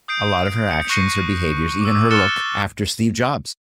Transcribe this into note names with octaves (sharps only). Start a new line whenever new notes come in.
D#6 G6 C7 D7
C#7
C#6 F#6 A#6 C7 C#7 D#7
D6 E6
F6 F#6 A6 C#7 E7 G7